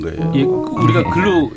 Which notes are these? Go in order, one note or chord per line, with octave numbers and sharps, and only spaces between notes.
E3
F#4
D#4
C#6
C7
A#5
G#6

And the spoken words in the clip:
거예요. 예, 우리가 네. 글로